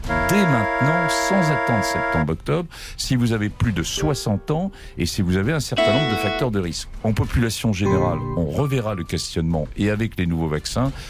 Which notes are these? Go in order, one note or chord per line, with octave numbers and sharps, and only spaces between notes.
E4 A#4 C#5 F5
G4 A#4 C#5
A3 B3 E4 F#4 E5
A1 A#2 D3 G4 B5 C6
D6